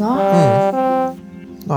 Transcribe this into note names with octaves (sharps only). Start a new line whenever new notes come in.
G3
C4